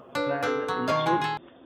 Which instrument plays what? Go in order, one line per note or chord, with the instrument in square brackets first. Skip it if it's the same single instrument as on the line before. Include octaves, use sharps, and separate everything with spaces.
[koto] D4 [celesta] B4 C#5
[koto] C4 D4 [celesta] A4 B4
[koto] F#3
[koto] B2 D#3 F5 [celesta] D#5 C#6
[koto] A#2 G#3 [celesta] G#5 C6
[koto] G#4 A4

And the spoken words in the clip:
فالمقصود